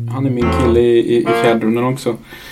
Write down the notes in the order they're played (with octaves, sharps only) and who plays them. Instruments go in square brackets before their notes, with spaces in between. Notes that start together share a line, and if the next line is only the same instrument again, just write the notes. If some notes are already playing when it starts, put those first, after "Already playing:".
Already playing: [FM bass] A#2
[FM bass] E2 [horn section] A2 F#3 A3 C4
[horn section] A#2 F3 A#3